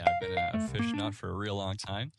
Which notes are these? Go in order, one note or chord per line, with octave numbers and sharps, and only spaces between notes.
F5
A#4
F5
A3
C2
A#3
D4